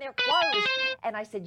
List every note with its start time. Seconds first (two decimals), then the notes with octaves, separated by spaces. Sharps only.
0.19 B4
0.31 B5
0.42 G#5
0.54 G#4
0.65 C5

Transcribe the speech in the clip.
they're closed? And I said,